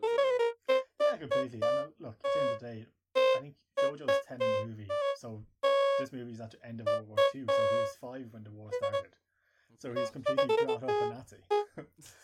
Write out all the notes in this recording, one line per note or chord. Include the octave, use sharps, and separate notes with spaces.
A4
A#4
C#5
C5
B4
A#4
C5
D5
C#5
D5
C#5
C5
C#5
C#5
C5
D5
C#5
C#5
D5
C#5
C#5
B4
C#5
C#5
C#5
D5
C#5
A4
A#4
A4
G#4
G#4